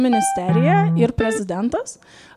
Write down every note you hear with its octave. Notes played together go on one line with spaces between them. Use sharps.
G5
E3
A4